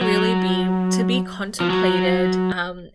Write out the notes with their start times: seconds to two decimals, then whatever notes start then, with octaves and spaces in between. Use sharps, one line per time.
0.01 F#3
1.60 F3
1.70 F#3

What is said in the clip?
really be to be contemplated um